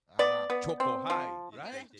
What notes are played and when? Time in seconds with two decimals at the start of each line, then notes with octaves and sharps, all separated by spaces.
0.19 B3 D5
0.50 B3
0.80 C4
1.10 F3